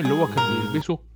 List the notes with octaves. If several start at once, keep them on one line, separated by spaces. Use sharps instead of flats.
G3 G#4
G#2
A#4
G#2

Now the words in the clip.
اللي هو كان بيلبسه